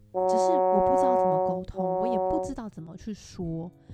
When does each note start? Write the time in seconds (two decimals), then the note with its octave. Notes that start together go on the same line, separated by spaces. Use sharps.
0.15 F#3
1.76 F#3